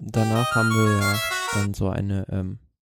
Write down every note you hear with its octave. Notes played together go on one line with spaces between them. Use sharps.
G4
D#5
F6
C#6
C#5
F5
E5
F#4
A#4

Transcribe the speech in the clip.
danach haben wir ja dann so eine ähm,